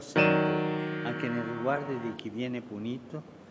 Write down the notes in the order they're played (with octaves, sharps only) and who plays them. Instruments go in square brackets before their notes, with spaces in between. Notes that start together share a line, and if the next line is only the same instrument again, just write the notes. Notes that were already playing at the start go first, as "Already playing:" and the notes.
[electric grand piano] D#3 F#3 D5 D#7 E7